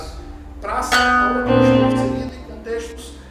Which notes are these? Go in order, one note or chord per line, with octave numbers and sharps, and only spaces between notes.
B3 F#6 G6
A#2 C4 D4